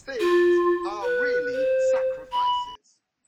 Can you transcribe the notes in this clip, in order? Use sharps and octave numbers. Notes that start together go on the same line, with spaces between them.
F4
B4
C5
B5